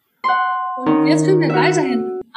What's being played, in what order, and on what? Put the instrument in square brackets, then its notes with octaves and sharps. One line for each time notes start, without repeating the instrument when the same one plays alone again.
[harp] F#5 C6
[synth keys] D#3 [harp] C#4
[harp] F#4 E5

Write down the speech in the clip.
Und jetzt können wir weiterhin